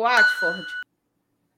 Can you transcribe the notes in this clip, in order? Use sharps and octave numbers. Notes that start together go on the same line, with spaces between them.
F#6